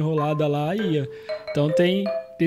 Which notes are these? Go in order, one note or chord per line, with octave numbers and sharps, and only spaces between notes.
C6
A4
D#5
D#5
C5
E5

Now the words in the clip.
enrolada lá e ia. Então tem, tem